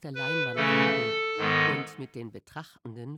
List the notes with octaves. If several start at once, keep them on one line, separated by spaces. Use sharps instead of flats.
B4
C#3 E3 A3 C#4 A4
G#2 D#3 G#3 B3